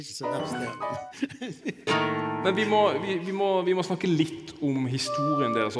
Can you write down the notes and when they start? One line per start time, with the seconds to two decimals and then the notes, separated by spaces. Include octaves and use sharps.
0.23 D4 B4 D5 D#5 A#5 B5
0.39 F#1 D#3 G4 F#7
0.51 B2 F#5 F#6
0.62 C6 C#7
0.80 D5 D#5 G#5 B5 D6 D#6
0.97 F#5
1.87 A2 D#3 F3 A#3 B3 A4
5.07 D5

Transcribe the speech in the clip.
er ikke så verst, det heller. Men vi må, vi, vi, må, vi må snakke litt om historien deres